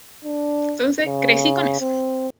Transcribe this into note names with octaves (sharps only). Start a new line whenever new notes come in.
D4
C#3
C4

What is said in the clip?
Entonces crecí con eso.